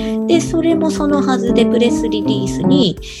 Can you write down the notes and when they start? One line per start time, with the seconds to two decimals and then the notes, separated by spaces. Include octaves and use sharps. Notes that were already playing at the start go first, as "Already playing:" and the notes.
Already playing: A3
0.32 C3
0.71 G3
1.10 G3
1.49 A3
1.87 D#4
2.25 C3
2.64 F#3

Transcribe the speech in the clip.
で、それもそのはずでプレスリリースに